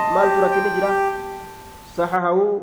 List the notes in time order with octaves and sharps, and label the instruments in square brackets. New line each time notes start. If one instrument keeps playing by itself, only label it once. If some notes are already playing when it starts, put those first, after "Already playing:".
Already playing: [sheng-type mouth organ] D#5 [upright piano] A5 C6
[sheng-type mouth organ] G4
G5
G4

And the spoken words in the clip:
مال ترك نجرة صححه